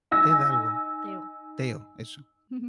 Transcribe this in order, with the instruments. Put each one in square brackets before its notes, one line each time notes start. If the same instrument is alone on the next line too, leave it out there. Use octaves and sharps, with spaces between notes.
[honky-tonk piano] D#4 G#5 E6 A#6